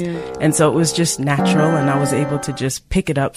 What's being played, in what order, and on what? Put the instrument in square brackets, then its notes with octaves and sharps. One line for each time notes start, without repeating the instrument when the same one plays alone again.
[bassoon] C2
[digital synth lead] F#3 [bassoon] A#3 [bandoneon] C4 D4
[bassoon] F#3 [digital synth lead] G6
[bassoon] F#3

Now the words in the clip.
Yeah. And so it was just natural, and I was able to just pick it up